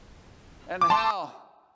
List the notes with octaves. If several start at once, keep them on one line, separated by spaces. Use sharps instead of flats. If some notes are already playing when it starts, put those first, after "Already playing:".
D6
A5 C6